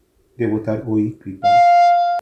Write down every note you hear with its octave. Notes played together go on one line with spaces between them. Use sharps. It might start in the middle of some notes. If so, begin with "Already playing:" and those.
F5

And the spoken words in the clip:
দেবতার ওই কৃপা।